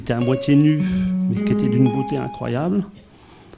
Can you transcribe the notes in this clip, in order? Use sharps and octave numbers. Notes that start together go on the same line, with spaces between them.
C#5
F#3
G#3
G#5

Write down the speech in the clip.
était à moitié nue, mais qui était d'une beauté incroyable.